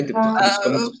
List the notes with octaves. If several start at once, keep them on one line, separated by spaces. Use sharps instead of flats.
A3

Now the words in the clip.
أنت بتاخذ آه